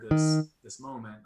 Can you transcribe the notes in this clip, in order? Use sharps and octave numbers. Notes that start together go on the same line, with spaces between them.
D#3